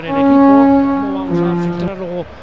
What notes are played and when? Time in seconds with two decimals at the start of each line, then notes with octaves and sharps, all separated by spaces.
0.11 C#4
1.27 F3